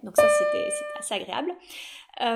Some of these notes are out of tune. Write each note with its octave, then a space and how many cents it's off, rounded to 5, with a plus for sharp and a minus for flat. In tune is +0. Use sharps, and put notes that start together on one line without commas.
D5 +20